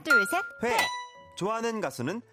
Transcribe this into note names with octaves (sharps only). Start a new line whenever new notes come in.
F6
B5